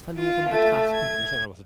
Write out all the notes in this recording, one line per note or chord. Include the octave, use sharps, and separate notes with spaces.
F4
A3
G#6